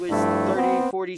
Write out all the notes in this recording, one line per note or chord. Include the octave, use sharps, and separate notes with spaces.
G2 F3 A3 E4
B3 C4